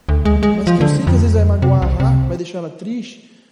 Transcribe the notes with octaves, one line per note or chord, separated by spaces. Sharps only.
D2
G#3
G#3
F3
D3
F2
C3
C2
C3